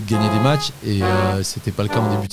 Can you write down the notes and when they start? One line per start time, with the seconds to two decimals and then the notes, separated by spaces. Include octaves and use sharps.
0.12 A2 F3 G#4
1.01 A#2 F#3
1.89 G2 D3 F#3 D4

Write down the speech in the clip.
de gagner des matchs. Et euh, c'était pas le cas en début de